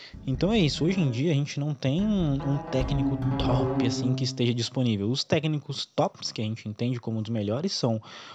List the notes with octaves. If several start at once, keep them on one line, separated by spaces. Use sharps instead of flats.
D#3
D#3
E3
D#3
C#3
E3
D#3
E3
D#3
E3
C#3
C3
C3
C#3
C3
C#3
C3
C#3
C3